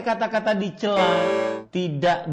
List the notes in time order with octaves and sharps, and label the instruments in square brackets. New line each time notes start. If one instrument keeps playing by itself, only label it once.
[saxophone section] A2 G3 G4 C#5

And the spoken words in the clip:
kata-kata dicela? tidak